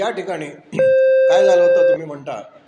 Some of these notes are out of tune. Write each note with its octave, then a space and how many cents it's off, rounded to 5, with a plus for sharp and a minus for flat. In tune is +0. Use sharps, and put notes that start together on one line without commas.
C5 +10